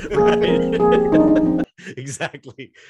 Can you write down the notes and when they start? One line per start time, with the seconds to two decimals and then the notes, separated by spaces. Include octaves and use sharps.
0.16 F3 A#3 G#4
0.47 F3 G#3 C4 A#4
0.80 F3 A#3 G#4
0.95 G4
1.12 D#3 G3 C4 D#4
1.20 D4
1.28 D#4
1.43 F3 C4